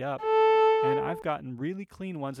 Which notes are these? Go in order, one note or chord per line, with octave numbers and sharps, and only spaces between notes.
A4